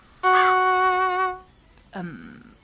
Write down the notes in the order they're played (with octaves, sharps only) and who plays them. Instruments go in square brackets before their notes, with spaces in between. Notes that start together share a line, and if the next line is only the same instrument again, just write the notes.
[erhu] F#4